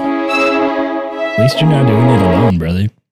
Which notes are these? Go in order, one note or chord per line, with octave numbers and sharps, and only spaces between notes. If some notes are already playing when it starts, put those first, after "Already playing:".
Already playing: C#4 E4 G#4
E6
E5
A#3 C#4 E4 G#4